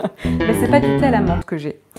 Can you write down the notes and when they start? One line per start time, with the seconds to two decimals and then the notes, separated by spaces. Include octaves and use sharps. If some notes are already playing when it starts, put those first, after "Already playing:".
0.25 E2
0.40 E3
0.53 G2
0.69 B2
0.82 C#3
0.99 E2
1.27 F1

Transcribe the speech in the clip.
Mais c'est pas du thé à la menthe que j'ai.